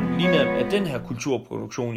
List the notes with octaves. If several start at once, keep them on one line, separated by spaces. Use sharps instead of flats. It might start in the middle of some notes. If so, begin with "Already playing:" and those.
Already playing: F2 F3 G#3 B3
C#5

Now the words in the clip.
det ligner, at den her kulturproduktion